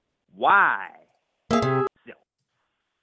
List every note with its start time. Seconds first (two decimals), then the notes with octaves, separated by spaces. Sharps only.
1.51 A#3 G#4 E5 F5
1.62 C3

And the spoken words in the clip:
why self?